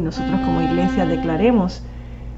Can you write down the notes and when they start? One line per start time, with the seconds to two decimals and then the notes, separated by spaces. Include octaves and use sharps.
0.14 C4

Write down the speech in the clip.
nosotros como iglesia declaremos